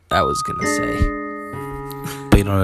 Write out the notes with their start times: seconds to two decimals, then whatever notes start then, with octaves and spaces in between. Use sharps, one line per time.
0.11 D#6
0.61 G#3 D4 A6 A#6 C7
1.53 C#3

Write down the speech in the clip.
I was gonna say. But you don't